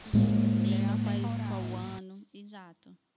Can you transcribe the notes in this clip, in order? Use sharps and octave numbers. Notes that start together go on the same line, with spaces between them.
A2 G#3 A#3